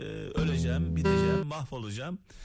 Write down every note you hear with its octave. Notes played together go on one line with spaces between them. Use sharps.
E2
G3